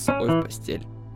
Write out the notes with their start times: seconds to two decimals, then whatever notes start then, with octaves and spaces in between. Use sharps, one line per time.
0.08 C#4
0.29 E3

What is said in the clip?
собой в постель.